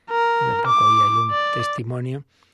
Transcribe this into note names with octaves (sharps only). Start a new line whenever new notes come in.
A#4
D6
D5